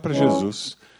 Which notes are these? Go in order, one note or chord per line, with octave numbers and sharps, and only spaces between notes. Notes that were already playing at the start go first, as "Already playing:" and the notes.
E3 G#3 C#4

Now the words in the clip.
para Jesus